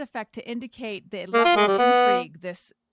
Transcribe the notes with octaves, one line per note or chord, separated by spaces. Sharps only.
A#3
F4
G#3
G3
B3